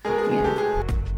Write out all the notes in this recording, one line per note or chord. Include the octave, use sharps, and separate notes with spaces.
B2 G#3 G#4 A#4
G#4
G#4
G4 A4
G#4